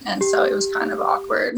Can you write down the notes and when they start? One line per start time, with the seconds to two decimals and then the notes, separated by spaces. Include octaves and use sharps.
0.21 G4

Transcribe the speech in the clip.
And so it was kind of awkward.